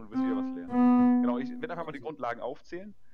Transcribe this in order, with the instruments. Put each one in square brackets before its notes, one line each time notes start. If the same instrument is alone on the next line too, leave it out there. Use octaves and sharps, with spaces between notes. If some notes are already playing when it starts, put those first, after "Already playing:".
[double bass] C4
B3